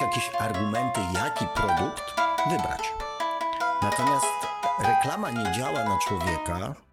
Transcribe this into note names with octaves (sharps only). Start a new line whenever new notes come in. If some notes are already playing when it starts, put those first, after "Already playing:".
Already playing: F4
C#5
F4
C#5 E5
F4 D#5
A#4 E5
A4 F5
D5 E5
E4 F5
G5
D5 F#5
D5
E4 F5
E4 F#5
A4
A4
D5
E4
E4
B4 F5
G#4
D#5
E5
B4
D#5
G#4 E5
G#4 E5
B4 F5
G#4 G5
D#5
G#4
F5
G#4 F#5
G#4
F5
B4
F#4 E5
E5
D#4 D#5